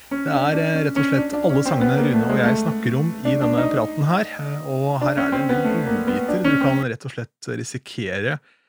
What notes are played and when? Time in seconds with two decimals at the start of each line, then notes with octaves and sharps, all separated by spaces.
0.11 C#4
0.33 D4
0.53 D4
0.75 C#4
0.96 C#4
1.17 D4
1.33 D4
1.49 C#4
1.65 C4
1.81 B3
1.97 A#3
2.13 A3
2.29 G#3
2.45 A3
3.25 D4
3.41 D4
3.57 D#4
5.01 D4
5.17 C#4
5.32 C4
5.49 B3
5.65 A3
5.86 A#3
6.07 B3
6.29 D4
6.44 C#4
6.61 C4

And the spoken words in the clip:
Det er rett og slett alle sangene Rune og jeg snakker om i denne praten her, og her er det en del godbiter du kan rett og slett risikere